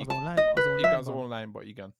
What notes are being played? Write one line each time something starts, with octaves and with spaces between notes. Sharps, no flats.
A5
D#5
B4
E5